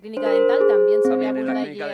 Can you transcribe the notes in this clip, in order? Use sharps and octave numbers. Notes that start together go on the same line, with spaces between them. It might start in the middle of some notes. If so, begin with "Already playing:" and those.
D4 C5
A#4
C5
G#4
C4
C4